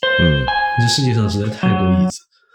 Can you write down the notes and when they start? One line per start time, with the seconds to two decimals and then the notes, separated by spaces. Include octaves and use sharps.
0.03 C5
0.48 G#5
1.63 F#3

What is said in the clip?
嗯这世界上实在太多椅子。